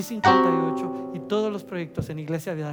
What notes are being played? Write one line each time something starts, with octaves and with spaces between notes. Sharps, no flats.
C4 F#4 G4 F#5 A#5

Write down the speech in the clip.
58 y todos los proyectos en Iglesia Vida